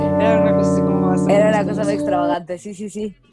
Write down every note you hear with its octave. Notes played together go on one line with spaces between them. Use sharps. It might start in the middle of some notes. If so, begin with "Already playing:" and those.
Already playing: F#2 D3 D4
D4